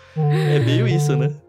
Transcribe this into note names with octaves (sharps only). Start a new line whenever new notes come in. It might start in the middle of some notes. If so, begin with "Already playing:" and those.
D#3
D3
D#3
D3
A#2
B2
D3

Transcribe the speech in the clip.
É meio isso, né?